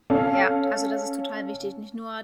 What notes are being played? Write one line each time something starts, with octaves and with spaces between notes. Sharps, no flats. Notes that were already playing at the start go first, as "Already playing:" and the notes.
C#4 A4 F5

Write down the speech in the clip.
Ja, also das ist total wichtig, nicht nur